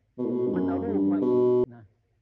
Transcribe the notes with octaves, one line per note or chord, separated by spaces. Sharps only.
B2
A2
B2
G2
F#2
G2
B2